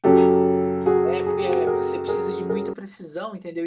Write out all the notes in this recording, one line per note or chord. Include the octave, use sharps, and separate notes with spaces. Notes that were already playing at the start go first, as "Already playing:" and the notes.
F#2 C#3 F#3 G4 A4
F#4 G#4
G#4
G4
F#4 G#4
G#4 A#4
G#4 A#4
G#4 A#4